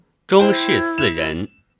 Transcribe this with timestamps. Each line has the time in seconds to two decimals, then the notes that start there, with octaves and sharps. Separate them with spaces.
0.40 E4 C5 G5
0.98 E7